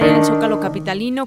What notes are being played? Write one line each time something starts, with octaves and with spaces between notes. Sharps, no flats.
D#3 D4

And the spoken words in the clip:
ahí en el Zócalo Capitalino.